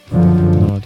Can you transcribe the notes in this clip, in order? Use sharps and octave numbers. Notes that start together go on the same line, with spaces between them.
F#2 D3 F3